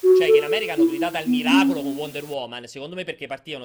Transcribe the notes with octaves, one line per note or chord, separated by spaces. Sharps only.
F#4
A4
E4
B3
C#4